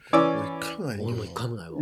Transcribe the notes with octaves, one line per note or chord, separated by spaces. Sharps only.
E3 C#4 D5 D6 E6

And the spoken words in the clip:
俺一回もない俺も一回もないわ。